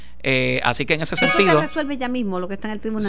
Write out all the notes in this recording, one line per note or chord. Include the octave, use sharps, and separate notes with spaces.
F#5
C#5
D#6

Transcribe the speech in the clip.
Eh, así que en ese Eso sentido... se resuelve ya mismo lo que está en el tribunal.